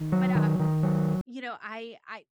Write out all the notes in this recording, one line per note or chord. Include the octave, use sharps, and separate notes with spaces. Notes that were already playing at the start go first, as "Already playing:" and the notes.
Already playing: D#3
F#3
D#3
D#3
F#3